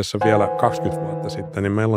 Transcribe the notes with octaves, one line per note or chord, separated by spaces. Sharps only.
D#3 E3 C5 F#5 G#5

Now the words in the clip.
asiassa vielä 20 vuotta sitten, niin meillä